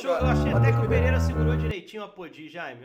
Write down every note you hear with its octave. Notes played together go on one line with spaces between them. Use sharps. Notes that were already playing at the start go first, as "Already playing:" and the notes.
D2
A#2
E2
D#2